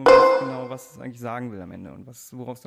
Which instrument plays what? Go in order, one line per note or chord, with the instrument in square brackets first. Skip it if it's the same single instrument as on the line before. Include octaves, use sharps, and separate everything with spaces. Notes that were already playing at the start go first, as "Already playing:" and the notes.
[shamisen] B4 C5